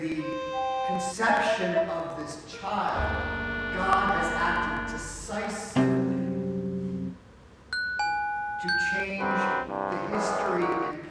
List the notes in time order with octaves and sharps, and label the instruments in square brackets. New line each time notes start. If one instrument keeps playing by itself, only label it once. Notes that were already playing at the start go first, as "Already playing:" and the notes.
[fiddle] C5
[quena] G5
[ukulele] C#4 D#5 G#5 A5
E5
D5 E5 B5
A#4
[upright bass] F#1 D2 [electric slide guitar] A3 A#3 G#4 [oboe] D4
[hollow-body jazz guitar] F#2 C3 G3 C4
[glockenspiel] F#6
G#5
G6
[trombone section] C2 F#2 D3 F#3 C4 B4
C2 G2
F#2 A2 E3 G3 G#3 B3
C#2 A#2 D#3 D#4 F#4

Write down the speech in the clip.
the conception of this child, God has acted decisively to change the history and